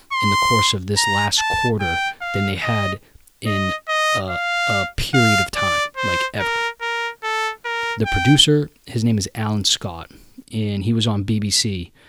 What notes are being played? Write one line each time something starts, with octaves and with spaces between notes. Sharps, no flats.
C6
A#5
A5
G5
F5
D#5
D#5
D#5
F5
F5
D5
C5
A#4
A#4
A4
A#4
G5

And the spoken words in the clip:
in the course of this last quarter than they had in a, a period of time, like ever. The producer, his name is Allan Scott, and he was on BBC